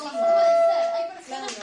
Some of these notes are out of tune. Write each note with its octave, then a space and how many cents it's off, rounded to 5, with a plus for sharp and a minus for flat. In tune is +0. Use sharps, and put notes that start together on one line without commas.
E5 +35